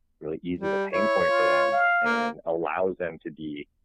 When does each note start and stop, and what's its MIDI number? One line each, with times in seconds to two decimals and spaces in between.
0.59 0.85 55
0.93 1.19 64
0.93 1.88 73
1.28 1.68 65
1.72 2.16 77
2.05 2.29 58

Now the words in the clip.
really eases a pain point for them and allows them to be